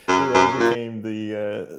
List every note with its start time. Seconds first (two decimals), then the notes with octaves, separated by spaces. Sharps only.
0.08 F#2
0.34 F#2
0.60 A#2